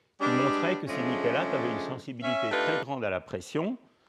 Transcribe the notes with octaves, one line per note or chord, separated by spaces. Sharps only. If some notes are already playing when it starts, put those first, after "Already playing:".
G3 G#3 B3 D4
C#3 F3 G#3 A3 C#4 D4
C#4 E5
A3 D4 D#4 F4 G4 B4